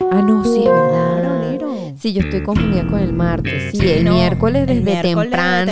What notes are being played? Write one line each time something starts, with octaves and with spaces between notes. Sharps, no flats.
F#4
A#3
C5
D2
E1 A1 E2 D#3
F#2 C3
F1 F#2 B2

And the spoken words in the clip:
Ah, no, sí, es verdad. Claro, Liro. Sí, yo estoy confundida con el martes. Sí, Sí, el no, miércoles el desde miércoles desde temprano.